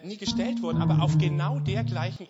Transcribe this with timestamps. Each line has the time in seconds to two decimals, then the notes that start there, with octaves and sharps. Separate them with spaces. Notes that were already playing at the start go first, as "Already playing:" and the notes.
0.27 A#3
0.73 A2 E3
0.85 D#3
0.96 D3
1.08 D#3
1.20 D3
1.67 A#2